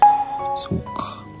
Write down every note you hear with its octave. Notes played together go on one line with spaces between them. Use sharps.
G#5